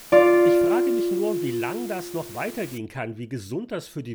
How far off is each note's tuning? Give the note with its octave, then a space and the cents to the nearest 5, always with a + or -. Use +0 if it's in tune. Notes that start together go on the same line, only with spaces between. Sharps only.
F4 +0 D5 +0